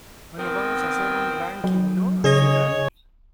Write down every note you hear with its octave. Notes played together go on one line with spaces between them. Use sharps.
D#3 B3 C4
F#3
C#3 G#4 C#5 D#5